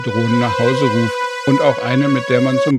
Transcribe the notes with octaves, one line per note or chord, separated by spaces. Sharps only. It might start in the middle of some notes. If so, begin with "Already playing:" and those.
Already playing: B4
C5
B4
C#5